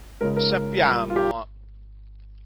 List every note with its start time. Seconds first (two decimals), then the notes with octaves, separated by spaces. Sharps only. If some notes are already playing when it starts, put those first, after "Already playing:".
0.21 C#2 C#3 G#3 A#4
0.36 A#4
0.84 A#2 G3 A#3
1.10 F4
1.16 G4